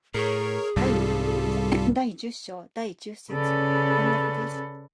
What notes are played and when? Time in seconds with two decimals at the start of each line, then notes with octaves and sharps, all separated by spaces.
0.14 A2 G#4 A#4 C#5
0.76 C2 G#2 G3 F4 A4
3.31 C#3 C#4 A4 B4 D5 B5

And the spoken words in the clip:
第、ごめんなさい。第10章、第10節 翻訳です。